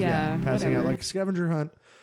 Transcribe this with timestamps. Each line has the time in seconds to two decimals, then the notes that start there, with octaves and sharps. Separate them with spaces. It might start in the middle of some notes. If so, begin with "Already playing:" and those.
Already playing: C3 E3 G3
0.41 G3 C4 E4 G4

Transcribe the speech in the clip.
Yeah, passing out like scavenger hunt.